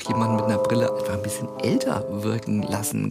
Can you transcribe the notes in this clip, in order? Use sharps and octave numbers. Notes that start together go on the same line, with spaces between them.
C3 A3 B4
G#2 C3
C3
D3